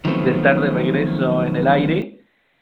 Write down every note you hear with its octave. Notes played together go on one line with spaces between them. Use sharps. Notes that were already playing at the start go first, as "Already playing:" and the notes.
D#3 F3 F#3 A3 B3 C4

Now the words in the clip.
de estar de regreso en el aire